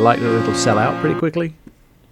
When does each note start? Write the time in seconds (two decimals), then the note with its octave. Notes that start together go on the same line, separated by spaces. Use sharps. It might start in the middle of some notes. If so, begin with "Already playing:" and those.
Already playing: C#4
0.24 A#2 F3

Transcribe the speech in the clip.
likely that it'll sell out pretty quickly?